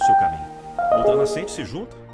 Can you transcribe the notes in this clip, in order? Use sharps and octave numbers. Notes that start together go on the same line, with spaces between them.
G5
F5
D#5
G#4